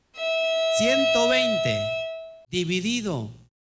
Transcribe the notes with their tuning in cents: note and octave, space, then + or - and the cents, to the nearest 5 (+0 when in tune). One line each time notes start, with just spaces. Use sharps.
E5 -20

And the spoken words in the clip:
120 dividido